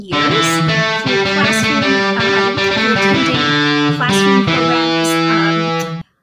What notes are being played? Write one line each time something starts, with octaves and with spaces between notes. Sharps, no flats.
D3
E3
A3
G3
G3
A3
A3
G3
G3
G3
G3
A3
G3
E3
D3
G3
E3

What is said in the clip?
years through classroom, um, through attending classroom programs, um,